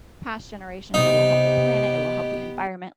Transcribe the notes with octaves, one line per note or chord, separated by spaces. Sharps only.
C3 B3 D#4 G4